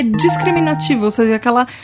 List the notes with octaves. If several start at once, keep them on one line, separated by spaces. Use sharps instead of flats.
D#3 A5
A#5
F5 A5
G5 A#5
D#3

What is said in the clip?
discriminativa, ou seja, que ela